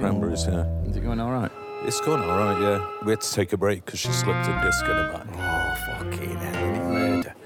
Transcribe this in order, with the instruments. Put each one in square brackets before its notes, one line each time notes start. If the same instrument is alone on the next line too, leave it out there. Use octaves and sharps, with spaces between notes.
[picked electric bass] G#2
E2
F#1
[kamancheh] G#4 E6
[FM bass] B2 [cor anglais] F3
[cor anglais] F3
[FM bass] B1 [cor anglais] F5
[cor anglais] D#4
[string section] A1 F#5
F#2 F3
[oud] F2
[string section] F5 E6 C#7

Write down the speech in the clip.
Cranberries. Yeah, Is it going all right? it's going all right. Yeah, we had to take a break because she slipped a disc in her back. Oh, fucking hell, isn't it murder?